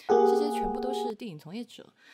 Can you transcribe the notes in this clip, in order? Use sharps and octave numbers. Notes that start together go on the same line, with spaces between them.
A#3 G4 G#4 F#5